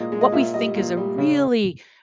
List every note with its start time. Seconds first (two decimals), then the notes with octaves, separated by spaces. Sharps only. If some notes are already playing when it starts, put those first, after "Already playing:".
Already playing: A#2 G#3 D#5
0.12 G#3
0.21 D#5
0.32 A#2 E5
0.54 G3 D#5
0.75 A#2
0.97 G3
1.18 C#3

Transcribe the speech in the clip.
what we think is a really